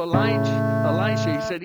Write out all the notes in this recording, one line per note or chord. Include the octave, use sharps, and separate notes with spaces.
A2 C#3 A3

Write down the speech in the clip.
Elijah, Elisha, he said,